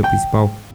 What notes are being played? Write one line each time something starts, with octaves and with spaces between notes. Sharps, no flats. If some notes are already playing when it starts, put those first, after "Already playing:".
G5